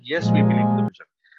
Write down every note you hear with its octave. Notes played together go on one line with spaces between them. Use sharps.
A#2 F3 G3 G#3 A#3